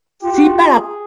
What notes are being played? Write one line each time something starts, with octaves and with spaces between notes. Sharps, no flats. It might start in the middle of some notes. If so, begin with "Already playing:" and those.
F4 G4
F#4
F4
G#4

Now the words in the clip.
sí para